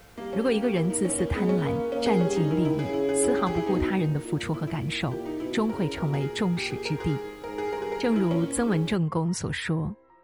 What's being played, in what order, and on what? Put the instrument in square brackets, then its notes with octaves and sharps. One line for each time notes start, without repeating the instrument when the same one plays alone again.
[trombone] G3 [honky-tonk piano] A#3
[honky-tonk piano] C#4
[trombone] A#3 [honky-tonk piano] G4
[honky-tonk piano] G4
[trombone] A#3 [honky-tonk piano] E4
[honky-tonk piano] D#4
[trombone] A#3 [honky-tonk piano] C#4
[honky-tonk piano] C#4
[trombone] G#3 [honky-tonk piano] B3
[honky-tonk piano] C#4
[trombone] A#3
[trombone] A#3 [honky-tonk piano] C#4
[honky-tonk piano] G#4
[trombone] G3 [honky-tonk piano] C#4
[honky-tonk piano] D#4
[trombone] D#3 [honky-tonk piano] E4
[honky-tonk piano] E4
[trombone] C#3 [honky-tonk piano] G#4
[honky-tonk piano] E4
G#4
E4
G4
G#4
E4
[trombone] B2 [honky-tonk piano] D#4
[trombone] A#2
A#2
[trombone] A#2 [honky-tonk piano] E4
[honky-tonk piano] E4
[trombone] A#2 [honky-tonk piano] G4
[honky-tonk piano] D#4
[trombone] B2 [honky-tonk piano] E4
[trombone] C#3 [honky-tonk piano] A#4
[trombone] B2 [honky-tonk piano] A#4
[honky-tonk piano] G#4
[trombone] A#2
[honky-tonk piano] G4
G#4
A#4
G#4
[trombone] G#2
[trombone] G#2 [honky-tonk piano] A#4
[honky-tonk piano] G#4
[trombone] G2 [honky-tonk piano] A#4
[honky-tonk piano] G#4
A#4
[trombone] G#2
[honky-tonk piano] E4
[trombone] A#2 [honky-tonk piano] C#4
[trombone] G#2